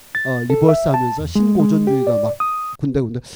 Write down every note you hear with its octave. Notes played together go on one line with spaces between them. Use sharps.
A6
A4
E5
A5
E2
G#3
G#3
G4
D5
D#6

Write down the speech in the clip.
어, 리버스하면서 신고전주의가 막 군데군데